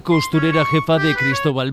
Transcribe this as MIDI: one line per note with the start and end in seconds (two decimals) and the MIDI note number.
0.11 0.26 84
0.33 0.49 61
0.52 0.80 85
0.96 1.13 67
1.16 1.30 71
1.32 1.44 73